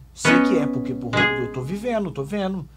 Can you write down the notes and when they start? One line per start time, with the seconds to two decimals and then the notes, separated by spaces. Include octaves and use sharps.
0.25 B3 C#4 D#5
1.13 G#3 G#4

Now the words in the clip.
Sei que é, porque, porra, eu tô vivendo, tô vendo.